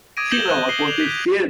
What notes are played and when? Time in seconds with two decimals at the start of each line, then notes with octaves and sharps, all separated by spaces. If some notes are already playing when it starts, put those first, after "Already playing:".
0.17 D6 D#6 G#6 A#6 D7 D#7
0.32 G6 A#6 E7 F#7 G7
0.50 F#6
0.69 C7 G7
0.88 E7 F7
1.01 G6 B6